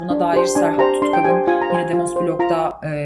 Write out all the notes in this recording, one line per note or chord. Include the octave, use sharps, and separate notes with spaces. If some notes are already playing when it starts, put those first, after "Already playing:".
Already playing: G#5
D4
G4 C5
D4 G#5
G4 C5 A#5
D4 C6
G5
G4 C5 G#5
F4 G#5
A#5
C5 G#5
F4
C5
F4 A#5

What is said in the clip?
Buna dair Serhat Tutkal'ın yine Demos Blog'da e,